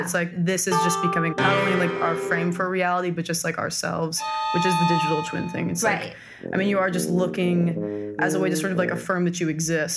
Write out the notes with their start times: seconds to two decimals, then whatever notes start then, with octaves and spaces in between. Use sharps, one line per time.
0.71 G4 A4
1.38 E2 C3 G3
4.17 D#5 A5
6.41 F1
6.90 D#2
7.40 D#1
7.76 G#2
8.19 D#3
8.72 A#1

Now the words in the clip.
that's like this is just becoming not only like our frame for reality, but just like ourselves, which is the digital twin thing. It's Right. like, I mean, you are just looking as a way to sort of like affirm that you exist.